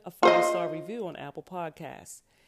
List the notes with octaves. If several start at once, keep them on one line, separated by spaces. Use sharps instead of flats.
F4 C5 D#5